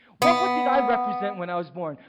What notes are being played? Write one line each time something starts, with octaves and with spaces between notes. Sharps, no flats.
B3